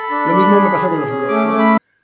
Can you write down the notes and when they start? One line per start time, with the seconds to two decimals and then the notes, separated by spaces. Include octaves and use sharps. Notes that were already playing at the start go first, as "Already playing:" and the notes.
Already playing: A4 B5
0.11 D4
0.30 D4
0.50 G#4
0.70 G#4
0.89 G#4
1.09 C#4
1.29 A3 D6
1.49 A3
1.59 B5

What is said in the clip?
Lo mismo me pasa con los blogs, ¿no?